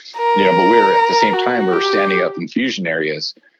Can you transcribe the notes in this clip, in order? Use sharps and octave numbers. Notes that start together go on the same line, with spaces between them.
A#4
F#4
G4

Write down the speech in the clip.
You know, but we are at the same time we were standing up infusion areas.